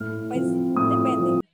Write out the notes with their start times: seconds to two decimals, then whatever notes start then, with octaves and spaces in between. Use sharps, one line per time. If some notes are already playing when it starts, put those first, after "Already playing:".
Already playing: A2 F6
0.34 F3 C4
0.76 A2 D#6
1.19 F3 C4